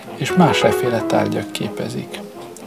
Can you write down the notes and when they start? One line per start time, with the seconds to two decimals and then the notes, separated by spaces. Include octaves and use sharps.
0.30 F#4
0.40 G#4
0.51 B4
0.61 G#4
0.71 F#4
0.86 F#4
1.00 E4
1.14 D#4